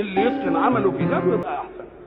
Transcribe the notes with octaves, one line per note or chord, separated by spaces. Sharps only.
C#4 G5
C#4
C3
F3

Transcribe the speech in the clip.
اللي يتقن عمله في ذاته يبقى أحسن.